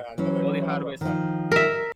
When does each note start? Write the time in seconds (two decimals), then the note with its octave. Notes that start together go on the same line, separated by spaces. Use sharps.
0.18 E3 F#3 C#4
1.01 D#3 F3
1.52 A#4 E5